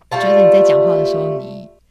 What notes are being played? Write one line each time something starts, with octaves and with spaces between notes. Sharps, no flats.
G3 A3 F4 A5